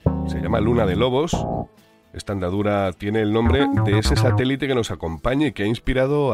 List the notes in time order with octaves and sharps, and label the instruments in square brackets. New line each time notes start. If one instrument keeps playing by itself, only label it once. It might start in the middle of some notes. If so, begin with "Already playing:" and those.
[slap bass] D#2 D#3 F#3 C4
D1 A#1 D#2
[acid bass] E2
C#4
A2
A2
C2
A2
G#2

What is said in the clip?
se llama Luna de Lobos. Esta andadura tiene el nombre de ese satélite que nos acompaña y que ha inspirado